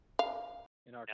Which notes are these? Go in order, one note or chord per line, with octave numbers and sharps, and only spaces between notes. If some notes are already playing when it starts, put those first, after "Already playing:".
F5